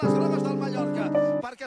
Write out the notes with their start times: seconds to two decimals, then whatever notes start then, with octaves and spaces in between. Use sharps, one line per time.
0.02 D3 G3 C4 G#4
0.77 D4
0.96 D#4
1.15 D5